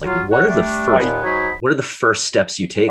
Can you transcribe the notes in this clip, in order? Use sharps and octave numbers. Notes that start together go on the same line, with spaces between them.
F#3 F4
F#4 C#5 F#5
G3 A3 D4
D#2 A#2 B3
G#2 F#3 D#4 G#4 C#5 B5